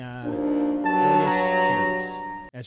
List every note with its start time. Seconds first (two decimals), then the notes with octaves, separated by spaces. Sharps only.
0.24 D#2 F3 D4
0.85 G2 F#3 A5
1.26 A#5